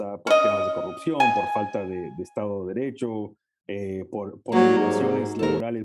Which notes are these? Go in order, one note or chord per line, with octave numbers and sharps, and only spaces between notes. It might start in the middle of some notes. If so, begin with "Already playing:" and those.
C#4 D#5
G#5
F#3 G3 A#3
G#2
D#2 A4 A#4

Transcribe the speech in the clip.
a, por temas de corrupción, por falta de, Estado de Derecho, eh, por, regulaciones laborales